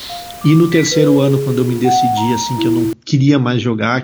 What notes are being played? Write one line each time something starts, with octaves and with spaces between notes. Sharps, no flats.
F5
D6
B6
B4
G#4
F4
F#5
A#5
E4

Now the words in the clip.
E no terceiro ano, quando eu me decidi assim que eu não queria mais jogar,